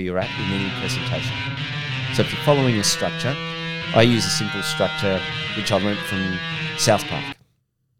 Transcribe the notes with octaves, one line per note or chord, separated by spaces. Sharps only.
C#3
C#3
C3
B2
C3
B2
C3
C#3
D3
D3
C3
C3
D3
D#3
D#3
F3
E3
F3
F#3
D#3
D#3
D#3
G#3
F#3
F3
E3
D#3
D3
C#3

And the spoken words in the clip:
you're at in any presentation. So if you're following a structure, I use a simple structure which I learnt from South Park.